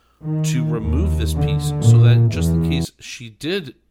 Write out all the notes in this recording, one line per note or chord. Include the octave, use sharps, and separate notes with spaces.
D#3
D#2
D3
A#2
E2